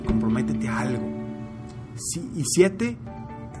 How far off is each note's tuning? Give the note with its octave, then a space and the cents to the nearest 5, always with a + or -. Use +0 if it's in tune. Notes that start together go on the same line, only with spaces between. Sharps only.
A3 +0 E4 -35